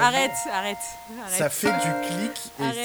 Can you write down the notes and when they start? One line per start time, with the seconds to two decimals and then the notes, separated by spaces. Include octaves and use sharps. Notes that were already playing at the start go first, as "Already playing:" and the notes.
0.17 F5 A#5
1.66 D4 A#4 C5 F5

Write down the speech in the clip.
Arrête, arrête, arrête. Ça fait du clic et Arrête.